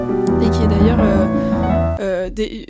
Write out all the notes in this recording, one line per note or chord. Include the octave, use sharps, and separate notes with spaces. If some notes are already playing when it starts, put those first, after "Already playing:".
Already playing: B2 D5
G3
E2
E2
A1
A1
A1 C#5
D5
A1 C#5
C#3
E2
F#5
E2 E5